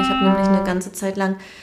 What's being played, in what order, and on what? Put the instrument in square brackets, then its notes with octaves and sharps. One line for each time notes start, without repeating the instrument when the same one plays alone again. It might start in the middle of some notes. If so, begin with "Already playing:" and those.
Already playing: [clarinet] C4
[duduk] G3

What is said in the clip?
Ich habe nämlich eine ganze Zeit lang